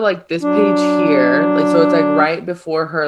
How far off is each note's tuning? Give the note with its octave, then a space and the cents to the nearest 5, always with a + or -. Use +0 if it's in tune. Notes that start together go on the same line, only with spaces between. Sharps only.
F#3 +0 D4 +0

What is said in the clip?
like this page here, like so it's like right before her